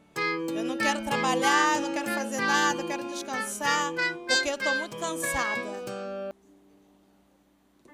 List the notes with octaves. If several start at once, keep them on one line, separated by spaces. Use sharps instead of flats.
E3 G#4
C#4
A3 A4
E3 G#4
E3 G4
C#4
A3 F4
E3 G4
F4
C#4
G#3 A4
E3 A#4
F4 B4
C#4 C5
G#3 C5
E3
E4 C#5
B3
G3